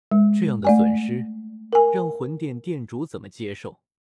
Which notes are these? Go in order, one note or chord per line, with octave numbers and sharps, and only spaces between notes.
G#3
A3 D5 G#5
A#4 G#5